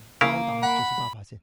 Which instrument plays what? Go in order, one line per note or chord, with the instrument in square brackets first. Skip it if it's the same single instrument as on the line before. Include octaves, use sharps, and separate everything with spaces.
[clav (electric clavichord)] C#3 E4 A#4 [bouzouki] A#3
[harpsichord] F#5 [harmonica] B5